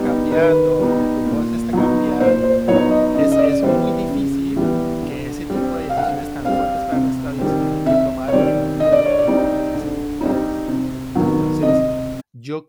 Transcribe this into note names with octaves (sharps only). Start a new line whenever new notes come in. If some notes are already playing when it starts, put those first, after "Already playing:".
Already playing: G3 B3 D#4
D#3 B4
G3 B3 D#4
A#2
F#3 B3 D#4
A#2 C5
C5
F#3 B3 D#4 C#5
D#5
C#3 D#5
D#5
D5
E3 G3 B3 C5
C#3
E3 G3 B3
D3
G3 C4
F5
D3 F#5
G3 C4 F5
C3
D#3 G3 C4
C3 E5
C#5
D#3 G3 C4 D5
D3 D#5
D5
C#5
D5
G3 C4 D#4
D3
G3 C4 D#4
C3
D#3 F#3 B3
C3 D#5